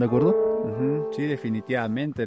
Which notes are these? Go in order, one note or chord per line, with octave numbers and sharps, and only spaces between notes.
D3 A3 G#4
D#3 A3
G4 A4 C5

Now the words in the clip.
de acuerdo? Sí, definitivamente,